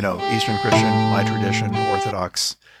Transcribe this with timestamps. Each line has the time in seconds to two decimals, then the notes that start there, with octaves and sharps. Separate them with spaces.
0.20 G4
0.72 A2 E4
1.73 G4